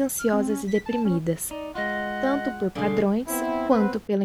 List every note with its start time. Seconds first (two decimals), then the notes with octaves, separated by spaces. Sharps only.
0.19 F6
0.33 C4
0.49 C#4
0.67 B6
0.86 A5
1.05 C#4
1.51 D#4 D5
1.75 G#3 F4 D#5 F#5
2.75 B1 D3 G#4 F5 C6
3.27 B3 C4 E4
3.69 B3 C4 B4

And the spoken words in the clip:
ansiosas e deprimidas, tanto por padrões quanto pela